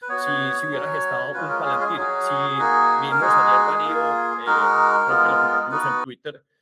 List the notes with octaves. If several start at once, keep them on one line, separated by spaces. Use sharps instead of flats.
B4
B3 F#4 C#5
F#3 C#4 F#4
G#3 C#4 F4 B4
A#4
G#4
G#4
F#3 C#4 F#4 G#4
A#3 D#4 F#4
A#4
G#3 D#4 F#4 G#4
A#3 F4
G#3 D#4 F#4 A#4
G#3 B3 F4
B3 D#4 F#4 B4